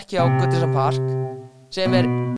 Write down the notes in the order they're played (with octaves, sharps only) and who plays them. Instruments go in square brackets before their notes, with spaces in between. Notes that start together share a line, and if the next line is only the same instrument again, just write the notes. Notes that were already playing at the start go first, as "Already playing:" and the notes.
[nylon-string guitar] C3
B2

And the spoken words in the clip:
ekki á Guttinsan Park sem er